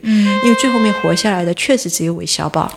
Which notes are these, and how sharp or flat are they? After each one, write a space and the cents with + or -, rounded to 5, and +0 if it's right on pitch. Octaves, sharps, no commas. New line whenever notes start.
C5 +0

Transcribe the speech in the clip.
嗯，因为最后面活下来的确实只有韦小宝。